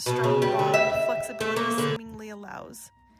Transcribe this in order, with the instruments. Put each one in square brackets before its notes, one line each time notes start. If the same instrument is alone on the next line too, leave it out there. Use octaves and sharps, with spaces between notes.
[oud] B2
C#3
G3
D3
E5
A3
A#3
D3